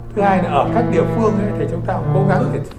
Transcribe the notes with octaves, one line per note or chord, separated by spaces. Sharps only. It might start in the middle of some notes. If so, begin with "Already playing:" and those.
Already playing: A#2
F3
E3
D3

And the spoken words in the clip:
Thứ hai là ở các địa phương ấy, thì chúng ta cũng cố gắng để